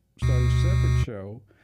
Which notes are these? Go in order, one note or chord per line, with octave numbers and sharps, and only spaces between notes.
D2 B2